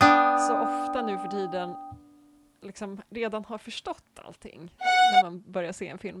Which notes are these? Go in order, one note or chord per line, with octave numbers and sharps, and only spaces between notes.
B3 D4 G5 D#6
F#5